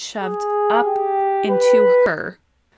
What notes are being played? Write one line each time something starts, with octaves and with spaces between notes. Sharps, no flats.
G#4
G4
B4